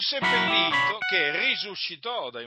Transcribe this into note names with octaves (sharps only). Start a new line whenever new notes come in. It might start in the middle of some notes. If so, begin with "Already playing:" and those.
F#3 E4 F#4 A#4 F#5 B5
E4 G4
D3 C#5 B5
F#5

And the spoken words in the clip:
seppellito, che risuscitò dai